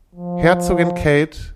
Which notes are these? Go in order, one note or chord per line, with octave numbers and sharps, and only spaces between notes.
F3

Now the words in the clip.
Herzogin Kate,